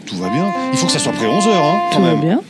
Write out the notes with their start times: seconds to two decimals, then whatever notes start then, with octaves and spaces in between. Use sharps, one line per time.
0.22 F4
0.55 C4
0.88 D4
1.20 F4